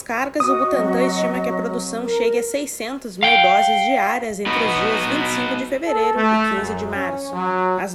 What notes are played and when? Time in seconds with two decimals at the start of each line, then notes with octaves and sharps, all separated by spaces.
0.40 F#4 D#5 D#6
0.74 F#3 C4
1.99 A#4
3.23 F5 G5
4.46 B3 D#4 F#4 B4
5.85 A4
6.15 A3
6.55 F#2
6.95 C#4
7.32 F#3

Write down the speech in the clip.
cargas, o Butantan estima que a produção chegue a 600 mil doses diárias entre os dias 25 de fevereiro e 15 de março. As